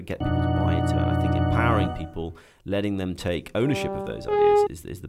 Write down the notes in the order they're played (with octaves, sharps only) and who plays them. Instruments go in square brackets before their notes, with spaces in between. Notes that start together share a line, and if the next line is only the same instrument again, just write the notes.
[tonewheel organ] F2 B2 D4 D#4 F#5
[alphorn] G3
G#4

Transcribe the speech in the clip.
get people to buy into it. And I think empowering people, letting them take ownership of those ideas, is is the